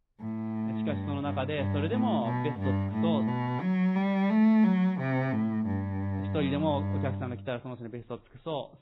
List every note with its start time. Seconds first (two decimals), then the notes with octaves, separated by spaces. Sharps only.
0.20 A2
0.88 G2
1.23 G2
1.57 G2
1.91 A2
2.25 B2
2.59 G2
2.93 A2
3.27 B2
3.62 F#3
3.95 G3
4.30 A3
4.64 F#3
4.98 C3
5.32 A2
5.67 G2
6.35 F#2
6.69 G2